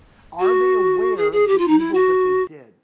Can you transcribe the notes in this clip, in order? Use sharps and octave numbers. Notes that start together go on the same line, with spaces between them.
F#4
G#4
G#4
G4
F4
D#4
E4
F#4